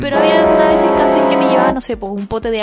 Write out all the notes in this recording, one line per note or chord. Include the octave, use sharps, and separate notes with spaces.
F3 F#3 G#3 C#4 D#4 E4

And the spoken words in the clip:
Pero había a veces casos en que me llevaba, no sé, pues un pote de